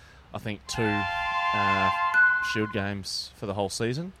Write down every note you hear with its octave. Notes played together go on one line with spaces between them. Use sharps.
F5 G5 A5 C6
F#6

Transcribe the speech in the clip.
I think, two uh, Shield games for the whole season.